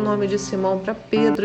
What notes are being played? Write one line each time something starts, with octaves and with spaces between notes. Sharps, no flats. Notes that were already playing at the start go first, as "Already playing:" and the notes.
Already playing: C3
D3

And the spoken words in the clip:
nome de Simão para Pedro